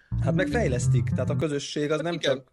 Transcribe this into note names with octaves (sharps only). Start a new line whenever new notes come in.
A#1
E3
D4
D2
E1
C3
G#2
F3
B2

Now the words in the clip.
Hát meg fejlesztik, tehát a közösség az hát nem igen, csak...